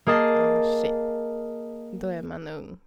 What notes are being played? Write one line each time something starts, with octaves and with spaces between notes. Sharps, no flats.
A#3 G#4 D#5 A5